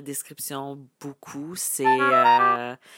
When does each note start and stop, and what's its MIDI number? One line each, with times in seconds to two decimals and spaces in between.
1.85 1.94 81
2.00 2.08 61
2.11 2.20 76
2.24 2.37 82
2.39 2.53 67